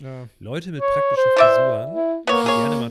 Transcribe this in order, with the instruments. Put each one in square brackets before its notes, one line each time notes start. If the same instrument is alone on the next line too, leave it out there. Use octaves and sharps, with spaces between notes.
[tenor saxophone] C#5
C5
[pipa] E3 D5 E5
[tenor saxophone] E4
[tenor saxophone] A#3 [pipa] B3 C#5
[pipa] G#4 C#5